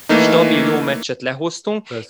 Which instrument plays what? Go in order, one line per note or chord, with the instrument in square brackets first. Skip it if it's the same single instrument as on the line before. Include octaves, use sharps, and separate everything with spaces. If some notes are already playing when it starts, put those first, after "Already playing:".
[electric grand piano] E3 A3 A#3 D#4